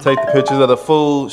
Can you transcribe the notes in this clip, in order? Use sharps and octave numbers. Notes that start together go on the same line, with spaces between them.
C6
E5
D5
G#4
G#5